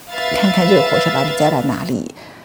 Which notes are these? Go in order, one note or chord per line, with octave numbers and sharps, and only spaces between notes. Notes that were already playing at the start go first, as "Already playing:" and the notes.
B4 E5 F5 A6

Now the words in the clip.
等，看看这个火车把你载到哪里，